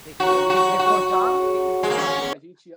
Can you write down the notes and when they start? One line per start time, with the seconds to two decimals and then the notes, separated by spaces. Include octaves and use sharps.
0.20 F#4 C#5 F#5 A#5 C#6
0.50 F#4
0.79 F#4
1.38 G#4 C#5 F#5
1.83 G#3
1.90 A#3
1.97 C#4